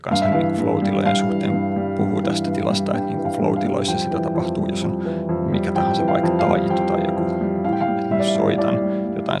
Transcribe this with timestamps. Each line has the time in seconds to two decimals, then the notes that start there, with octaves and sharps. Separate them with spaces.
0.11 G2 F5
0.22 E5
0.32 E3 F5
0.58 G2
0.82 G3
1.05 G2 F5
1.29 E3
1.52 G2
1.76 G3
1.99 G2
2.23 E3
2.46 G2
2.69 G3
2.94 G2 G5
3.17 E3
3.25 F5
3.40 G2
3.56 F5
3.64 G3
3.87 F2 G5
4.11 E3
4.35 F2
4.58 G3
4.82 F2
5.05 E3
5.29 F2
5.52 G3
5.76 F2 G5
5.99 E3
6.08 F5
6.23 F2
6.39 F5
6.47 G3
6.70 F2 G5
6.94 E3
7.17 F2
7.41 G3
7.65 A2 F5
7.73 G5
7.81 F5
7.88 G3
8.11 G3 E5
8.20 D5
8.28 E5
8.35 A2
8.58 A2 D5
8.82 G3
9.06 G3